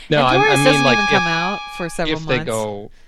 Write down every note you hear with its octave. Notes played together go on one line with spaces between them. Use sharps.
G#5 D6